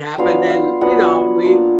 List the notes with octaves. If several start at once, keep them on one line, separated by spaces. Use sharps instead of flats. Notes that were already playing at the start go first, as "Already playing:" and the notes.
F#3 B3 D4 F4 F5
F5
F#3 B3 D4 F4 F#5
A#3 D4 F4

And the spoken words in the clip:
happened, and you know, we